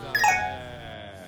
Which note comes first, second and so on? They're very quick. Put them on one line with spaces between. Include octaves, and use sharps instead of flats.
G#6 A#6 G#5 F#5